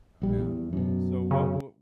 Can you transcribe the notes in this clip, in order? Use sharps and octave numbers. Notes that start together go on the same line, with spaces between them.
A#1 G3
E2
F#2 B2
C#3